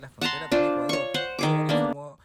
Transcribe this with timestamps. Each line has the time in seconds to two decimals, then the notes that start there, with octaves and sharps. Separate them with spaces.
0.21 F#5 A5 A#5 C6
0.52 D4 F4 C5
0.89 C#5 C#6
1.14 C5 F#5
1.39 D#3 G#4 D6
1.69 A#3 B3 D4